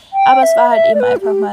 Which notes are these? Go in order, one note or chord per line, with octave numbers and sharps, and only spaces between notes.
G5
E5
E5
D5
B4
E4
G4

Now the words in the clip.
Aber es war halt eben einfach mal